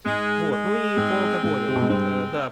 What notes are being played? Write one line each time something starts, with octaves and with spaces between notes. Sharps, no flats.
G#2 G#3
G#3
G#2 C4
G#2 G#3
C3
B2
G#2
G2 C4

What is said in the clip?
Вот, ну и по алкоголю. Э, да,